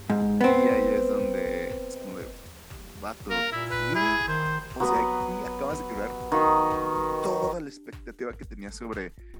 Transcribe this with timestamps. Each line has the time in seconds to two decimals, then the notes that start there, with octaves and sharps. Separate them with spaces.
0.10 G#2
0.41 B3 C4
3.30 A#3 A#4
3.52 A#2 E4
3.71 B4
3.95 E4 G#4
4.28 D#3 C5
4.80 F#3 B3 B4
6.32 D#3 F#4